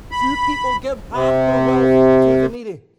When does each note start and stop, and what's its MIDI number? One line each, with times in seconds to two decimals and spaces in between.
0.11 0.77 83
1.13 2.46 48